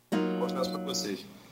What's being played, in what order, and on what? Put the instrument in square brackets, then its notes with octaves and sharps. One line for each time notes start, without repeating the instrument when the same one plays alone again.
[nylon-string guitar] F#3 A#3 D#4 F4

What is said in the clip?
Confesso para vocês.